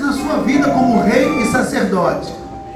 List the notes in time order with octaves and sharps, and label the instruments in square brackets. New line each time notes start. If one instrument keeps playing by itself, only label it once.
[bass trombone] G#3 [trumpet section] C4 G4 [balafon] D4 F#5
[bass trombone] C#2 [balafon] D#3 F#3 E5 [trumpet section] E4 F5
[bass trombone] A#1 [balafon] G3 C#4 D#5
[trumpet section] G4 A4 D6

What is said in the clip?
na sua vida, como rei e sacerdote.